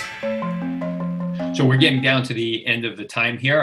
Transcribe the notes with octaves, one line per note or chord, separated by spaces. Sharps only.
A3 C#5
F3
C4
F3 D#5
F3
F3
C4 D#5
C4
C4
C4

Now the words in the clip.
So we're getting down to the end of the time here.